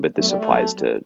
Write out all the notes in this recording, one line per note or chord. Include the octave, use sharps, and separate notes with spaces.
F#3 A3 B3 D4 A4
G3
A3
F#3 B3 D4 A4
G3
A4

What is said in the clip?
but this applies to